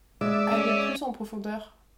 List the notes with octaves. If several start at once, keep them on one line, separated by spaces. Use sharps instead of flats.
G#3 D5 E5
C#4